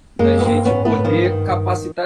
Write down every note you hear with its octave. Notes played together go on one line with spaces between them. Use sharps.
F#2 G#3 A#3
B3
G2 A#3 C4
B3 C#4
G#2
A3 B3
G#2
D#3 F3
G2 D#3
G2